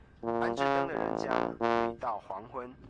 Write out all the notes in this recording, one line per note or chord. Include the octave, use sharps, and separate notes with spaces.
A#2
C#3
A1
A#1
A#2